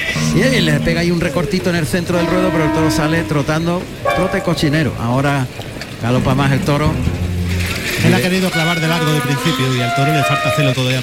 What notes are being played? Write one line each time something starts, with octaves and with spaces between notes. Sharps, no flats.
D#2
D#4 E4
C#5 D5 F5 G5 D6
E1 F#2 F#3 G#3
D#2 B2
F2
F#5
B3
C4
F5
D#5